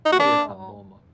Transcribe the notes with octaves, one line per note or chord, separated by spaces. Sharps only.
D#4
F#4
D4